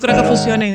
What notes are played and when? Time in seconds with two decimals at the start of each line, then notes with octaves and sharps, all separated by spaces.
0.08 G#2 D#3 C#5 F#5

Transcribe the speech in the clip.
creo que funcione